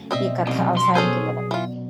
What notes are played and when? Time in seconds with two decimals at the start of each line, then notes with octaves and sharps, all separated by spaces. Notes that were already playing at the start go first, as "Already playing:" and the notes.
0.11 C4 D#5 E5
0.47 C2 C3 D#4
0.75 F#2 C6
0.95 C#4 G#4 A4 C5
1.51 E3 F4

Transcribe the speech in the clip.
ഈ കഥ അവസാനിക്കുന്നത്.